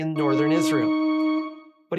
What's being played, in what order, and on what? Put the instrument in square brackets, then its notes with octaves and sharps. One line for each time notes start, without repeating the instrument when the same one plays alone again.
[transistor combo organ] D#4 C#6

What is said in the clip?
in northern Israel. But